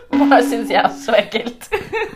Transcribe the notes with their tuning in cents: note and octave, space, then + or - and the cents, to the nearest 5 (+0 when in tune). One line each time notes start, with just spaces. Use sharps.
C#4 +15